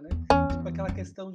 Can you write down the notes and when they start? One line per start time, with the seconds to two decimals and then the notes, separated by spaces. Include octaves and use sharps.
0.11 E2
0.30 E2 C#4
0.50 E2
0.89 F#2